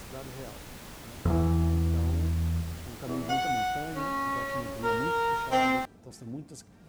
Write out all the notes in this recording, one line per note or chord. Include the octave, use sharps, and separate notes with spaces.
E2 E3
E2
F#5
C#4
A#4
C4